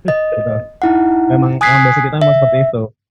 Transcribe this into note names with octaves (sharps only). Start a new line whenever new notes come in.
D#5
D#4 E4 F#5
G#5 D#6 F#6 G#6 B6 C7
E5